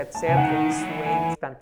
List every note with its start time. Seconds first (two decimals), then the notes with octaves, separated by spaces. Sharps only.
0.15 A5
0.26 C#3 G#5
0.37 D#3 F#5
0.72 E3
0.81 F#3
0.90 E3
1.06 G#5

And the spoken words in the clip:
etc. Isso é importante.